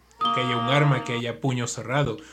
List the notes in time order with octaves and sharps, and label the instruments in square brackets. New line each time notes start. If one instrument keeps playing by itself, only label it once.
[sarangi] A#3 [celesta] D#6 G7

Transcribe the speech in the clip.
que haya un arma, que haya puño cerrado,